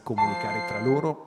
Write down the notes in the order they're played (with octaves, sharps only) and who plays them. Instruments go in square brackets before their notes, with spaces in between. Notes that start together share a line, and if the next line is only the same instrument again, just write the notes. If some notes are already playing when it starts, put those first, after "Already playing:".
[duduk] F3 [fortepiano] A5 [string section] C7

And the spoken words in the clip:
comunicare tra loro